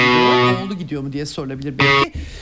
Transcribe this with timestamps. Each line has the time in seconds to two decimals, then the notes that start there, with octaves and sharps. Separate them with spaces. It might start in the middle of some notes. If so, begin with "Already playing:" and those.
Already playing: B2
1.81 C#3